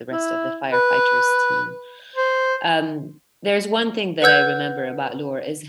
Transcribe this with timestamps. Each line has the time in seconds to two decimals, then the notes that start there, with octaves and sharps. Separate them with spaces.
0.11 E4
0.73 B4
2.16 C5
4.22 B4 F#5 E6 G6 G#6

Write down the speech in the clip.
the rest of the firefighters team. Um, there's one thing that I remember about Laura is